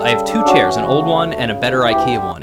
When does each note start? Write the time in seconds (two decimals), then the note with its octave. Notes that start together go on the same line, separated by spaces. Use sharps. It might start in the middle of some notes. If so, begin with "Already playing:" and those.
Already playing: G3 A4
0.11 C#3
0.29 D4
0.46 C#4 F#4
0.64 E3
0.82 C#3
1.00 A3
1.18 D2
1.36 C#3
1.54 D2
1.72 E3
1.89 D2 G4
2.08 D3